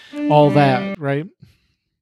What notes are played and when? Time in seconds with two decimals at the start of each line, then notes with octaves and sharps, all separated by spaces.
0.12 D4
0.44 G3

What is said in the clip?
all that, right?